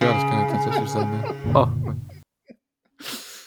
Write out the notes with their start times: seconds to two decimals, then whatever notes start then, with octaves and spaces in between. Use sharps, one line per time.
0.01 C#3
1.44 F#1 A#2 D3